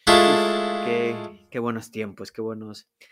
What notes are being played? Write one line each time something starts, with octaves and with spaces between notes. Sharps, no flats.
G#3 A3 D4 E4 F4